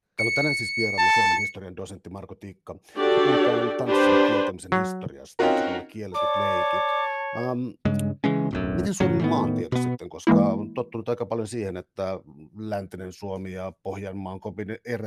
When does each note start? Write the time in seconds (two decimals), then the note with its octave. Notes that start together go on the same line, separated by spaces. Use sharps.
0.19 C#7
0.98 A5
2.98 D4 F#4 G4 A4 D5
3.89 D4 G4 B4 C5
4.72 F#3
5.39 C4 C#4 D#4 F4 F#4 A#4
6.15 C#5 D5 A5 D6
7.85 G2 C#3 G#3
8.24 C#3 E3 G#3 C#4
8.51 D1 B1 F#2
9.00 F#2 A2 C#3 F#3
9.20 A2 D#3 B3
9.72 B2 B3
10.27 E3 G#3 A#3 E4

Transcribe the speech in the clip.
Täällä on tänään siis vieraana Suomen historian dosentti Marko Tikka. Me puhutaan tanssin kieltämisen historiasta, otsikolla kielletyt leikit. Um, miten Suomen maantiede sitten, koska on tottunut aika paljon siihen, että läntinen Suomi ja Pohjanmaa on kovin